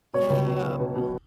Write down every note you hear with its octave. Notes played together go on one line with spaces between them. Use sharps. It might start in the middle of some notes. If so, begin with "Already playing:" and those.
B2 C#5
C#2
B2
B2
B2
B2